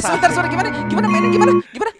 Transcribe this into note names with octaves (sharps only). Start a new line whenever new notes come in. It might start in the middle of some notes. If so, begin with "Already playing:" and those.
E2 B2 D4 A#5 F#6 C#7
A#2 G#3
F4 C#6 C7 D#7